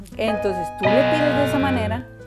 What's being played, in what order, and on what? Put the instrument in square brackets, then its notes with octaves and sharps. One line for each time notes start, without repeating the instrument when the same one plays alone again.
[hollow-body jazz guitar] D#5 [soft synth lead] G#5
[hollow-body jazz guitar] B1 B2 B5 [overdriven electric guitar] A4 D#5
[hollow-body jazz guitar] F#2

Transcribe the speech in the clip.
Entonces tú le pides de esa manera